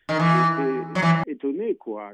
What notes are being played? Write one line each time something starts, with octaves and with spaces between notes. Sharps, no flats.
D#3
E3
F#3
E3